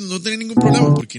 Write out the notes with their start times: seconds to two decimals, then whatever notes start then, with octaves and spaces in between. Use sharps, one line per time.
0.57 B2
0.65 C#3
0.81 D3